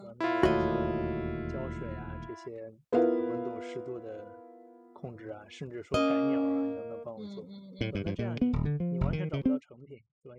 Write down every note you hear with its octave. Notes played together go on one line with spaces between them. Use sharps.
E4 F4
E1 D#2 A3 F#4 C#5 D#5
B3 E4 F4 A#4 B4 F5
A#3 C#4 D#5
A2
G2
G2
A#2
B3
D#1
D3
F3
F1
D#3
C#3
C4